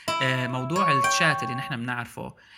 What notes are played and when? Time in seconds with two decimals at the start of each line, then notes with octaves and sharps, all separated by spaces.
0.08 E4
0.76 C#5
1.04 G5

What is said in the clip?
آه، موضوع الشات اللي نحن بنعرفه